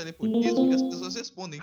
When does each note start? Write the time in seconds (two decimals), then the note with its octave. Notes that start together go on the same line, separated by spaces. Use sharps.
0.23 A3
0.34 A#3
0.46 F4
0.57 C4